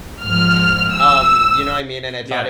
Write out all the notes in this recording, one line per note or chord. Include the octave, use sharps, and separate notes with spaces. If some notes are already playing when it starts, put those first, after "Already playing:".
G#2 F3 F6
E6